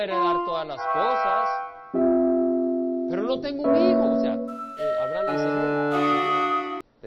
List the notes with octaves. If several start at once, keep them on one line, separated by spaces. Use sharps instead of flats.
F4
B4 E5 F5 G5 C#6
C4 F4 G4 E5
A#3 C#4 B4 C#5 E5
E6
D#5
D3 G#5
D4 E4 F#4 F5 D#6